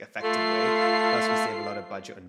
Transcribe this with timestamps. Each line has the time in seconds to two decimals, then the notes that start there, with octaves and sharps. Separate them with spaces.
0.23 A3 F4 A4 C7